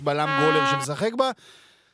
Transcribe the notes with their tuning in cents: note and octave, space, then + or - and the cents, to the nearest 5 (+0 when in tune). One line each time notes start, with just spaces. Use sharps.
C#4 -20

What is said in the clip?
בלם גולר שמשחק בה,